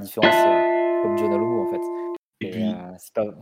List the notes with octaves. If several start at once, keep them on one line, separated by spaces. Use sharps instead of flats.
F4 D#5 E5 A5 F#6